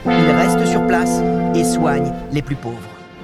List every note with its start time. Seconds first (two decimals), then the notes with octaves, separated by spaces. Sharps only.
0.05 F3 B3 A4 F5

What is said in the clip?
il reste sur place et soigne les plus pauvres.